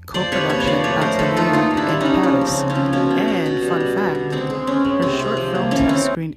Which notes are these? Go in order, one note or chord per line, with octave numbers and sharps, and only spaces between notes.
F3 C5 D5
C3 B4 C#5
A#3 B4 C#5
C#5
F3 C5 D5
A3 B4 C#5
A3 A#4 C5
F3 A4 B4
A3 D#4 F4
A#3 D#4 F4
G3
D4 E4
G3
C#4 D#4
G3
F3 C#4
C#3
C4
C#3
C#4
F3
B2 C#4
B3
B2
B2
G3
G3
B3
D3
G#3 C4
G#3
B3 C#4
G#3
C3 C4
C3
F3
A#3
E3 C#4
E3 C4